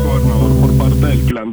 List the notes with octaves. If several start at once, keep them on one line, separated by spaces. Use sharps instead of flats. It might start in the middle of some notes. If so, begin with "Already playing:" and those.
Already playing: C#2 B4
C3
C#2
C3
C#2